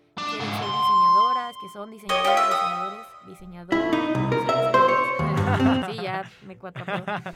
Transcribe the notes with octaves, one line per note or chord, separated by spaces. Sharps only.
D4
C#2 G#2
C6
G4 C#5 D#5
F4 G4
E5
D#6
E4
D#4
C2
A#4
E5
C5
C#5
D#2
G2
C4